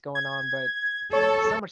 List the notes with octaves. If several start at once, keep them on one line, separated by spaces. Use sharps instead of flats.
G#6
A4 C#5